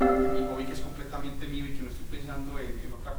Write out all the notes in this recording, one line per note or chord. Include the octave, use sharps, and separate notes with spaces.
C4 G4 D5 F5 E6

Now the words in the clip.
en, mi hobby que es completamente mío y que no estoy pensando en, en otra